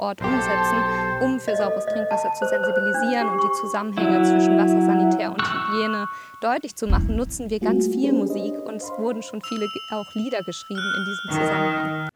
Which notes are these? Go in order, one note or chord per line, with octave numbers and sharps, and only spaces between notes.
B1 G4 A4 C5 A5 C6
D#5
A4
D#5
A5
C5
C5
D4
G4
C#6
F#3 E4
C#6 E6 F#6
E4
G3 A3 A#3 F4 F#4 G#4
C#4 D4 G4 G#4 B4 C5
D4 C#5 D#5
C5 F5 B5 C6
E6 F7
F6 F#6
D#3